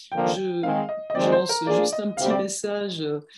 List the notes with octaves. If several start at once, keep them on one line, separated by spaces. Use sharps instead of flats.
F2 D3 F3 A#3 G5
D#3 G#3 C4 F5
D#5
D#5
D#2 D#3 G#3 C4 D5
C5
A#4
F3 A#3 D4 F4 G#4 D5
D#5
D2 C3 G3 C4 G4 F5
D5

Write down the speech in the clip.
je, lance juste un petit message